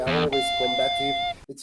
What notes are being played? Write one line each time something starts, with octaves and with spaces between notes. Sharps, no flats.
E2
F5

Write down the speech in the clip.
are always combative. It's